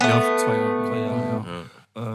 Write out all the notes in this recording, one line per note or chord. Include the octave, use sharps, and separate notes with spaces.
A3 B3